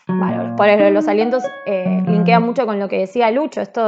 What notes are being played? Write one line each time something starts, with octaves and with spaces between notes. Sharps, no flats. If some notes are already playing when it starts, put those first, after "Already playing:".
F#3
A#2
D#4
F#5
C#5
F#3
F3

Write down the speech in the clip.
bueno, los poderes, de los alientos, eh, linkea mucho con lo que decía Lucho, esto